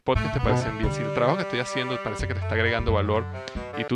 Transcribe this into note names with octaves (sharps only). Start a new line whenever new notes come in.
A2 A3
B2
A2 B3
B2
A3
E3
D3 G3
F#2 G3
A3
G3
G2
F#2 F#3
E3
D3
C3
F#2 B2
D3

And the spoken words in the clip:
podcasts te parecen bien, si el trabajo que estoy haciendo parece que te está agregando valor y tú